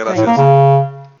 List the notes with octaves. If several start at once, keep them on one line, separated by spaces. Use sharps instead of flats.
A2
A#3
C#3